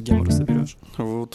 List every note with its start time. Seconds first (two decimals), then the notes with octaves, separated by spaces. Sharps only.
0.11 F2 A3
0.29 D3 A3
0.48 D3 A#3